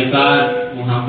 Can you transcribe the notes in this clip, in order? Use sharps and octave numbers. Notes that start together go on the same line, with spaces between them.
B4